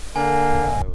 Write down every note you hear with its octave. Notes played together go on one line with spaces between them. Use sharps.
D3 A#3 G#5